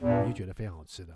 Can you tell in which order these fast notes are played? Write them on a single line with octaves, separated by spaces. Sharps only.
E2 A#2 G2